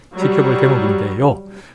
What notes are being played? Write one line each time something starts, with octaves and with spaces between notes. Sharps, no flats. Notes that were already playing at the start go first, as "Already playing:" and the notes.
F#3 G3